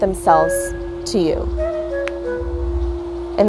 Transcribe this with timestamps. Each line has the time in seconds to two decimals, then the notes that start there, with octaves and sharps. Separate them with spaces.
0.24 C#5
1.57 D#5
1.65 E5
1.72 D#5
1.90 C#5
2.24 B4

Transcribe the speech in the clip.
themselves to you. And